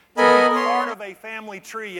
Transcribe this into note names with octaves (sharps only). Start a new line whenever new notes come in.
B3 A4 A#4 D#5 G#5 B5
C#5 C6